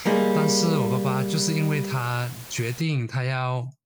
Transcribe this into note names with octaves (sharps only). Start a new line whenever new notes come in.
G3 G#3 A#3